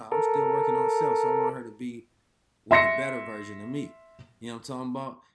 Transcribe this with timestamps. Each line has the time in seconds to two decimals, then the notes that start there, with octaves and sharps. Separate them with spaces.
0.12 A4 A#4
2.71 E5 C6 A#6 C#7